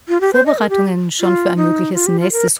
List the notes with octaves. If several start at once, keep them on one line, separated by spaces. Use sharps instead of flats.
F4
G4
C5
D#5
A#4
G4
F4
D#4
F4
G4
F4
A#4